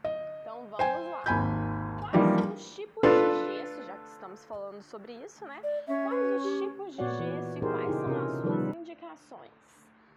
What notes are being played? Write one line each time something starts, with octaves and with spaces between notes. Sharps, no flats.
D#5
C5 G5 G#5
G#1 D#2 G#5 B5 G6
E3 F3 G3 A#3 D4 D#4
D4 F4 A4 B4
D5
C#4 E5
B4
G4
A#2 B3 F#4 C#5 D5 F#5
E3
B3 D#4 G4 G#4 A#4 C5
C#3 D#4 E4 G4 G#4
C3 C#4 F4 A4 A#4
D#3 F3 G3 B3 A4 B4